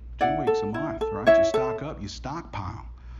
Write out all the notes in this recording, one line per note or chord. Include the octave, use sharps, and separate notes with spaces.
E4 D5 F#5
A4
E4
A4
E4 C#5 E5
A4